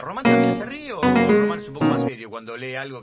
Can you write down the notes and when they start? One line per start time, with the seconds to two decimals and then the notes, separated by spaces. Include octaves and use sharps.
0.25 B2 F#3 A#3 C#4
1.03 F#2 C#3 F#3 B3
1.15 A#3
1.29 G#3
1.80 B2 D#3 A#3 C#4